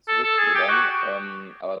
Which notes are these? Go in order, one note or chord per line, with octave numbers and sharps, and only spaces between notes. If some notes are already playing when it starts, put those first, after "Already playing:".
A4
A4
G#4
G4
F#4